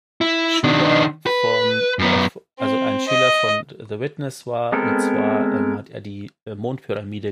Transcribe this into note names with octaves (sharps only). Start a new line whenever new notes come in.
E4
D#3 D4
B4
F#2 B3
C4
D#5
G#3 B3 C4 A4 A#4